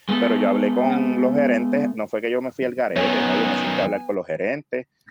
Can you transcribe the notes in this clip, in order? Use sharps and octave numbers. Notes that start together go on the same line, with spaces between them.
G#3 A3 B3 A4
F#2 D#3 B3 C#5 G#5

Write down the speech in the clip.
pero yo hablé con los gerentes, no fue que yo me fui al garete, no, yo me senté a hablar con los gerentes